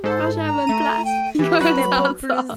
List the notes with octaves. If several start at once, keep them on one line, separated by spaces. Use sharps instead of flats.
G#2 A4 C5
A#5
A3 D#7
G5
E3 G4
F#3 F#4 B4 B5